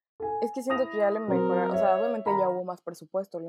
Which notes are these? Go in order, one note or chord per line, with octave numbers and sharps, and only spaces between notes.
A4 G#5
E4 D#6 A#6 F7
F#3 C4 A#4
C#5 E5
D#3 A#5 B5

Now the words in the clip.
es que siento que ya le mejoraron, o sea, obviamente ya hubo más presupuesto, lo